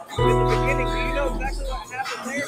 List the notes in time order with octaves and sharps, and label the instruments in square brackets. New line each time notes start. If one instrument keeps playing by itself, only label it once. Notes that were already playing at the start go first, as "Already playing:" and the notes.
[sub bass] E1 [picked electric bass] B2 A#3 [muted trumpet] E4 [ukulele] F#4 B4